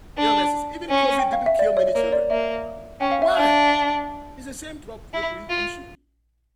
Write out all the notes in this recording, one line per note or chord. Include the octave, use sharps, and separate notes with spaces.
D4
C#4
G5
F5
E5
D5
C#5
A#3 C#5
D5
A#3 E5
C#4 G5
F5
E5
D4 F5
E4
F4